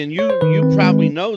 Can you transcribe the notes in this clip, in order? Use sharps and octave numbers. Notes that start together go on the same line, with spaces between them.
C#5
C5
D#3 B4
C4
G#3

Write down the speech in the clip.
and you you probably know